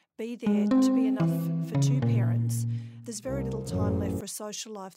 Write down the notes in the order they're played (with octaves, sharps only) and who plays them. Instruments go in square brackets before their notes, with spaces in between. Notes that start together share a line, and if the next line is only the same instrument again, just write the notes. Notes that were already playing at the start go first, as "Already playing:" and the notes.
[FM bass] G#3
C4
E3
C#3
A#2
[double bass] C2
A1 F#2